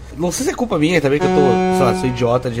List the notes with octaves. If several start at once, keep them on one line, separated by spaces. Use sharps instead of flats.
F#3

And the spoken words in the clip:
Não sei se é culpa minha também, que eu tô, sei lá, sou idiota de